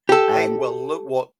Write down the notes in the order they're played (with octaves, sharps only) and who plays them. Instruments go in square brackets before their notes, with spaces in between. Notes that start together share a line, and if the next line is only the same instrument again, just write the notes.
[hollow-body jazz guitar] G4 A4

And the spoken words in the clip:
And hey, well, look what